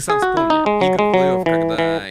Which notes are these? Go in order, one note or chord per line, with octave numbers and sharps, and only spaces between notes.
G#4
F#4
E4
D#4
G#3
F#3
G#3
F#3
E3
E3